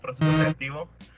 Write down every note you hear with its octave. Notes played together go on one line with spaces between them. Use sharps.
D#3